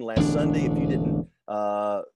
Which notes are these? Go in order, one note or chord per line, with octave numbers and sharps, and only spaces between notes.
E1 A1 D3 D4